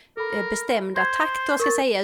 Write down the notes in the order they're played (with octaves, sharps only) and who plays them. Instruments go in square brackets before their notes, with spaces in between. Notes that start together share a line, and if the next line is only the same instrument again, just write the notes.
[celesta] A4 B5 [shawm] A#4
[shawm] C5 [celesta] C6 G#6 C7
[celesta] A#4 C#6 A6